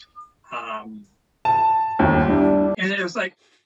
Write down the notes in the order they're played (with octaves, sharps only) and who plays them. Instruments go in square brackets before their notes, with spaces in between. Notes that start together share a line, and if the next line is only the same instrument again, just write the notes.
[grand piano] A5
G1 D#2
[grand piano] G3 E4 [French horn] D4